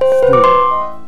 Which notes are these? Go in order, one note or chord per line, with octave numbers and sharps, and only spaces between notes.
C5
C5
B4
D6
C6